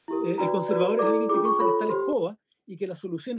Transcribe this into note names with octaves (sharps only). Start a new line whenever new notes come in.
E4 G4 A#4
D4 F#4 B4 D5 A#5
F#4 B4 D5
E4 A4 D5 D6
D4 F4 G#4 D6
C#6
F4 A4 C#5 B5
G4 C5 C6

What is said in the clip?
eh, el conservador es alguien que piensa que está la escoba y que la solución